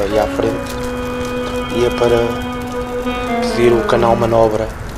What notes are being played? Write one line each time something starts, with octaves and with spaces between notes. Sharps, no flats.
C#4
B3
B3
A#3
A#3
A3
G#3
G3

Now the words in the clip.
e à frente, ia para pedir o canal manobra,